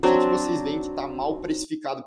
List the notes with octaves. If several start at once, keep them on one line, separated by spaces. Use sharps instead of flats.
F#3 C4 D4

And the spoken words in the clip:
que, que vocês veem que está mal precificado